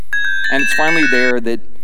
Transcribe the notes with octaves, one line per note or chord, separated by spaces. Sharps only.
G#6
G6
A6
E7
A#6
C#7
F#6
A#6